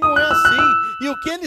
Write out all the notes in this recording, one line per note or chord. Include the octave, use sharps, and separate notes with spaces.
D#6
F#6
E6
F#6
E6